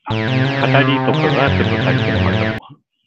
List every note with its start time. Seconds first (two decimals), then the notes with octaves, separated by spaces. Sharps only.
0.10 A2
0.28 C3
0.45 C#3
0.61 C3
1.14 D#3
1.30 C#3
1.47 F#2
1.64 A2
1.81 C3
1.98 A2
2.15 F#2
2.33 A2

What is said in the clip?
な。語りとかがちょっと足りてなかったとか？